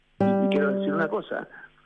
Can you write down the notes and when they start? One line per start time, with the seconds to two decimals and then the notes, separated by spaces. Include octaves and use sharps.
0.20 G3